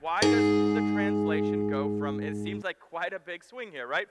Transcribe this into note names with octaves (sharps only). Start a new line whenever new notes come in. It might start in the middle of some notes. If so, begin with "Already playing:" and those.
G#2 G#4